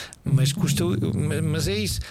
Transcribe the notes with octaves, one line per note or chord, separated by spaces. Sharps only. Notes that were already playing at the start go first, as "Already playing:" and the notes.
C#3 E3
C#3 F3 G#3
G2 A#2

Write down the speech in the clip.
mas custa. Mas é isso.